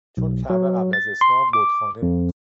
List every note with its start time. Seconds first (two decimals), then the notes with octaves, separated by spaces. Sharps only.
0.17 B1
0.50 F#3
0.93 A6
1.21 C6
1.53 D6
2.02 F2